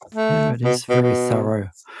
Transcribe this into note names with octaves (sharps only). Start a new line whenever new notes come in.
A3
B2
B2
B2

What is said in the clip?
uh, yeah, it is very thorough,